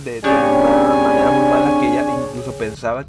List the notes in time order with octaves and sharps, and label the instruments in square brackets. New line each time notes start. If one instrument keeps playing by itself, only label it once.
[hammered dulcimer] C#3 G4 [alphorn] G3 [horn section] C4 G#5 [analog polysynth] D4 C#5